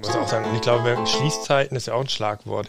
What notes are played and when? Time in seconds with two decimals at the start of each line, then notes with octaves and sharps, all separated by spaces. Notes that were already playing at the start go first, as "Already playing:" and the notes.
0.08 F3 G#4 C#5
0.28 F#4 G#4
0.44 A3 E4
0.72 E4 G#4
0.96 A3 C4
1.13 A3 E5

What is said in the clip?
muss ich auch sagen. Und ich glaube, Schließzeiten ist ja auch ein Schlagwort.